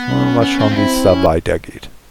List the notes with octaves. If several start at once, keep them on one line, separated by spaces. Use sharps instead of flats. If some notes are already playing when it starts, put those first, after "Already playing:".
Already playing: B3
C#4
B3
C4
F4
C4 E4
C#4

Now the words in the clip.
Mal schauen, wie es da weitergeht.